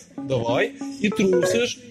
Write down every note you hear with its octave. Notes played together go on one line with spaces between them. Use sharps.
C#4
C#4
C#4
A4
B4
F#4 C#5